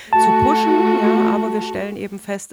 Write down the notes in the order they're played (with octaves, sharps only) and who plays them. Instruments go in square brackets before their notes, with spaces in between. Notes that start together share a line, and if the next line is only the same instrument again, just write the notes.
[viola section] A3 F#4 [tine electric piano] A5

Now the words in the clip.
zu pushen. Ja, aber wir stellen eben fest,